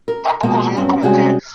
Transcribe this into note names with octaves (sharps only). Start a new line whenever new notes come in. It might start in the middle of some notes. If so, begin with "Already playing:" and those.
A#4
B2 F3 G#3 A#3 B3
G2 F#3 C4 C#4
C3 G3 G#3 C#4 F#4 G#4